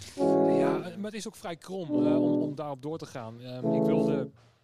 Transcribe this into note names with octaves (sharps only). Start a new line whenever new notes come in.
E3 G#3 C#4 F#4
B2 G#3 D4
C#3 E3 A3